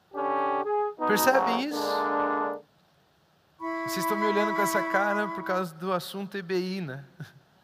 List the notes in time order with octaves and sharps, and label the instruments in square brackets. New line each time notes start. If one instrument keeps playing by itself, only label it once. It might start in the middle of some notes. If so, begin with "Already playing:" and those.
[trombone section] D3 C#4 G4
G#4
B2 D#4
A1 C#3 F#3
D3 G#3 A#3 D4
[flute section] E4 B5 C#6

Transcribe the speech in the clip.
Percebem isso? Vocês estão me olhando com essa cara por causa do assunto EBI, né?